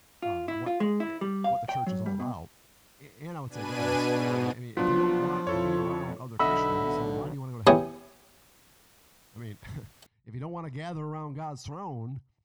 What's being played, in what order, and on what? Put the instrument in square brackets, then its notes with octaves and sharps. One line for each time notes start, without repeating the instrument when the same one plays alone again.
[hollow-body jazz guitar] F4
E4
F4
G#3
E4
G3
F5
G5
F#3
G3
B2
[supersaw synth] B2 D4 B4 G#5 D#7
G#2 B2
[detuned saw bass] F1 [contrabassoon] F3 [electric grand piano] F#3 B3 D4 [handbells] F4
[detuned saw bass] F2 [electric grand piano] E4 A4 C#5
[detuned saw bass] B1 [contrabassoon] D3 [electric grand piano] D#5 E5 F#5 [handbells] B5 E6
[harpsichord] B3 E4 G4 C#5 G#5 D#6